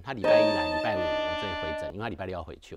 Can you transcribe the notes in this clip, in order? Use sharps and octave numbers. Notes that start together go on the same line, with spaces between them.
D#4 C#5 D#5 A5
D4